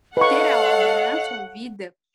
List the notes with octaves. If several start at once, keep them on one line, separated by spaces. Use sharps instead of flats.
A4 B4 C#5 D#5 F5 F#5 C#6